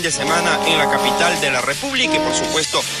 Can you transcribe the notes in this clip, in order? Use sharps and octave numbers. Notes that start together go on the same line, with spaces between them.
G3 G#3 C#4 G#4
F2 D#4